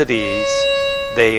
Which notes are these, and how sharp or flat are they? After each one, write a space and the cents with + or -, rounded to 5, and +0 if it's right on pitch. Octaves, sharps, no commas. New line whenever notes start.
C#5 +0